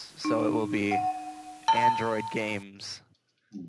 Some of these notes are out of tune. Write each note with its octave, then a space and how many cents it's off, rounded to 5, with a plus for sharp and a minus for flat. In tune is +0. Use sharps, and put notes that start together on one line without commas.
D#4 -30
F#5 -5
A5 +40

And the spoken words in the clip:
so it will be Android games.